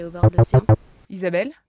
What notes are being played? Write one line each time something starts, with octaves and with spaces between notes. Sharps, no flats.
A2
A#2
C3
A2